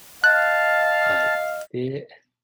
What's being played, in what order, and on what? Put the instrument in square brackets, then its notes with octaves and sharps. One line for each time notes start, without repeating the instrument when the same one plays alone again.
[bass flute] D#5 [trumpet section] F5 [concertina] A5 [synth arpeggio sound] F#6